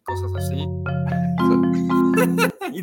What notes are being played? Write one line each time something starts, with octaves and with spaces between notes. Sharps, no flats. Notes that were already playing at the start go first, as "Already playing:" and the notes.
F#2
C#3 F3
F#2
C#3 F3
F3
G#3 C4 F4
F3
G#3 C4 F4
F3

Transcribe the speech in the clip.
cosas así. y